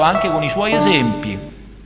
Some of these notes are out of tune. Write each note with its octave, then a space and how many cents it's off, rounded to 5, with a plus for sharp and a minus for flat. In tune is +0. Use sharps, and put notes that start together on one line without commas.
E5 +0 C#6 +10
D3 +0 D4 +20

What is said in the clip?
anche con i suoi esempi,